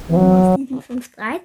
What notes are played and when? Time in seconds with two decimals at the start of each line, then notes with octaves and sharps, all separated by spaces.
0.09 E3
0.16 F#3